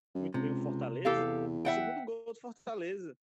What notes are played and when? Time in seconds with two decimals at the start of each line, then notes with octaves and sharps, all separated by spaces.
0.15 F#2
0.34 C#2 C3
1.05 E2 G4 A4 F5
1.65 E5 F#5 G5